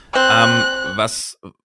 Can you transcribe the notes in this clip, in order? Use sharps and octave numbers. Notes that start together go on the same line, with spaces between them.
C4 F#6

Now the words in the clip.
Ähm, was,